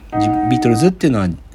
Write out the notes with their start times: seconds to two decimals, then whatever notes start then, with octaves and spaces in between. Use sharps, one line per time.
0.12 D#4 F#5